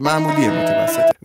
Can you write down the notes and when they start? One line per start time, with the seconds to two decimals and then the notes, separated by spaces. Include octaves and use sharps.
0.05 D#4
0.28 D#4
0.47 E3
0.88 E4